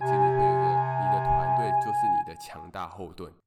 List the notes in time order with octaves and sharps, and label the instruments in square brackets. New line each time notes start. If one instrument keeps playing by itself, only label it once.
[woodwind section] C3 [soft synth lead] G#5